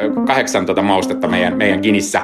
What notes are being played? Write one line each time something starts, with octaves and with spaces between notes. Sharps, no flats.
D4
C4
A#3
C4
D4
C4
A#3
C4
D4
D4